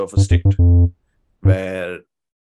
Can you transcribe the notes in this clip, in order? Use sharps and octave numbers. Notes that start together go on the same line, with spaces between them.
G2
F2
G2
F2
G2